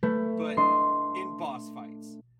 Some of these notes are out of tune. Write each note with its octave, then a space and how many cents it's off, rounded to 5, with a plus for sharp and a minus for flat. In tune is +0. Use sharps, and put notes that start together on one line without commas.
A3 +20 B4 +10
D4 +0 D#5 +0 C6 +0